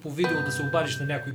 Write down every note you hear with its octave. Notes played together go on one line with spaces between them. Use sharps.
G2 C3 B3 G6